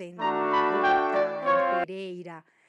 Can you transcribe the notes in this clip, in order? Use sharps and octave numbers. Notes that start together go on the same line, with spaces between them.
A3 D4 F#4 A#5
B5
G5
D5
C4 F4 C#5